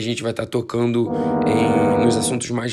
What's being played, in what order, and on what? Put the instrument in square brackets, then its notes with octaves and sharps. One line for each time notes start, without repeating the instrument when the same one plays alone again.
[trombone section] E2 G2 D#3 A#3 B3 B4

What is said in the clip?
gente vai estar tá tocando em, nos assuntos mais